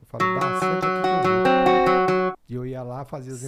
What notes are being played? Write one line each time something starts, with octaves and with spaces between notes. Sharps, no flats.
F#3
F#3
F#3
F#3
F#4
F#3
C4
F#4
F#3
F#3